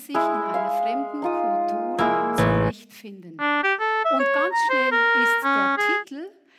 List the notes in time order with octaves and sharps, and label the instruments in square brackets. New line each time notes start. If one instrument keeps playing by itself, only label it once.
[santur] G#3 E4
E5 F5
D#4 F4 D#6
[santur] G#3 E4 E6 [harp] A#3
[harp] A1
[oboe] D4
G4
A4
E5
C#5
A#5
C5
A#4
C#4
G#4